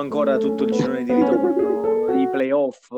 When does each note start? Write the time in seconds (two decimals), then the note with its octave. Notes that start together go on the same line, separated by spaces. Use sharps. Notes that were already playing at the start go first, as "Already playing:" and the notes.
0.10 A3
0.34 A3
0.47 C#4
0.59 A3
0.72 B3
0.84 B3
1.09 B3
1.21 C#4
1.33 C#4
1.59 G#4
1.84 A4
2.08 F#4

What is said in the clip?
ancora tutto il girone di ritorno, i playoff,